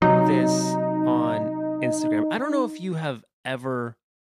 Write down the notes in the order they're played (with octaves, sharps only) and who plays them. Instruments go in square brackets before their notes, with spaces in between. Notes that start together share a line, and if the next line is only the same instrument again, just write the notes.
[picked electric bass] C3 F#3 [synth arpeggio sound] D#4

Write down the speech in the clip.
this on Instagram. I don't know if you have ever.